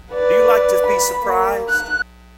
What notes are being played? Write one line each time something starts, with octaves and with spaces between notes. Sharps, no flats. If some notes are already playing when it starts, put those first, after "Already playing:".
B4 D5
B5
A#3
F#6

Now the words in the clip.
Do you like to be surprised?